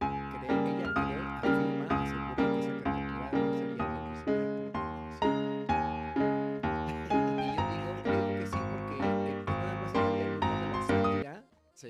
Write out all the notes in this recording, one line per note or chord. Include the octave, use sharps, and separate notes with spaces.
C#2 G#5
C#3 G3 A#3
F6
C#2 D#6
C#3 G3 A#3 F6
C#2 D#6
C#3 G3 A#3
C#2
C#3 G3 A#3
D#2 D#6
C#3 G#3
D#2 C6
C#3 G#3 A#5
D#2 G#5
C#3 G#3
D#2
C#3 G#3 G#5
G5
G#5
G#1 A#5
G2 G3 A#3
G#1 C#6
G2 G3 A#3
G#1 C#6
G2 G3 A#3 C6
G#1 A#5
C6
G2 G3 A#3
D#6